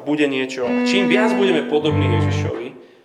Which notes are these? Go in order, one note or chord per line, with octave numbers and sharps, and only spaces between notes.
B3
G2 D3